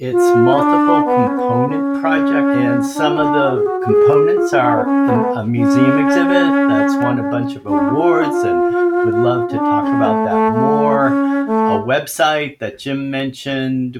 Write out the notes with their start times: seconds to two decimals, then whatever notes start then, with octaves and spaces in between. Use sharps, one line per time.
0.11 F4
0.53 C#4
0.58 D4
1.05 B3
1.27 C#4
1.37 B3
1.68 C#4
2.01 C#4
2.95 D4
3.05 F4
3.16 D4
3.42 F#4
3.54 G#4
3.66 F#4
3.81 F#4
3.89 G#4
4.13 G#4
4.37 F4
4.50 F4
4.61 D4
4.76 B3
4.84 C#4
5.08 B3
5.15 A3
5.23 B3
5.55 C#4
7.68 D4
7.78 C#4
7.88 D4
7.99 F4
8.22 D4
8.31 F4
9.49 C#4
9.57 D4
9.81 C#4
10.05 A3
10.29 A3
10.52 A3
10.99 C#4
11.46 A3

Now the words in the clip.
It's multiple component project and some of the components are in a museum exhibit that's won a bunch of awards and would love to talk about that more. A website that Jim mentioned.